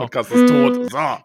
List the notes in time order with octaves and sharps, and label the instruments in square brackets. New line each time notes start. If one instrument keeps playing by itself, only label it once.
[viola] B3